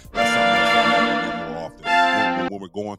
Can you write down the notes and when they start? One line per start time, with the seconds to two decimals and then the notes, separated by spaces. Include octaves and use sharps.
0.16 E3 A#3 D4 D5 F5
1.86 F3 C4 F5 A5